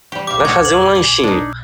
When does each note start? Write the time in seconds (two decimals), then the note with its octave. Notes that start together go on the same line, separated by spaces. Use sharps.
0.12 G3 G4
0.27 G4 E5 F5 D6
0.45 F#4 C#5 D#5 G#6
0.65 F#7
0.95 G#5
1.23 D4 D#4